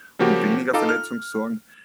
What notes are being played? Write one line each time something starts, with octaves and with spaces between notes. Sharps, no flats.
C#3 F3 A#3 F#4 G4
D#4 F4 A4 F5 A#5 D6
F6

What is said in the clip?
und weniger Verletzungssorgen.